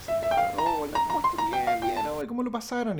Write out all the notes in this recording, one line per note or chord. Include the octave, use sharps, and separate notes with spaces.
E5
E5
G5
F5
A#5
A5
A#5
A#5
C6
A#5
G5
F5
G5
A5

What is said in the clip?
sé yo. Hola, ¿cómo están? Bien, bien, ¿cómo lo pasaron?